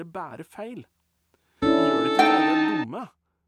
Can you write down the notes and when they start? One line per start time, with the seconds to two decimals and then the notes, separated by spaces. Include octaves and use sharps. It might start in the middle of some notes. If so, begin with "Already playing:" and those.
1.62 C#4 D4 E4 A4
2.19 D#4 G5 A5